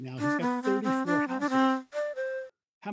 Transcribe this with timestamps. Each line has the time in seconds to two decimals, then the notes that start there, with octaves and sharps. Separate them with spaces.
0.19 D4
0.41 B3
0.63 C4
0.83 C4
1.06 D4
1.28 C4
1.40 D4
1.50 C4
1.94 D5
2.15 C5